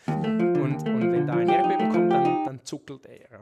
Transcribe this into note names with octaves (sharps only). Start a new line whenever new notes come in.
D#2
A3
F3
D3
D#2
A3
F3
D3
F3
G4
D#4
A3
F3
G4
D#4